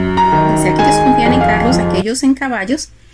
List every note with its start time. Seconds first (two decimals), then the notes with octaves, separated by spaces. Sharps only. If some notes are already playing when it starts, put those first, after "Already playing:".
Already playing: F#2
0.17 A#5
0.32 D#3
0.79 G#3 G#5
1.26 F2
1.41 F5
1.72 F3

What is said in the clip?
Dice, aquellos confían en carros, aquellos en caballos,